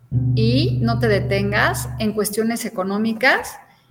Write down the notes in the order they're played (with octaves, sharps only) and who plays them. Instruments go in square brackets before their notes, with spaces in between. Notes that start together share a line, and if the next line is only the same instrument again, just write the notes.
[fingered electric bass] D2 B2 C4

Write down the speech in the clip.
y no te detengas en cuestiones económicas